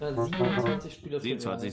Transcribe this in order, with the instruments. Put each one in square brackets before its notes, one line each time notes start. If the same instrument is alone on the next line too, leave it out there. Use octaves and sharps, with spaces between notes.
[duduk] A#2
[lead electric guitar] F#3
[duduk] B2
[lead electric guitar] F#3
G3
[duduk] B2
A#2
[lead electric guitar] G3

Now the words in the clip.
27 Spiele für 27, Real.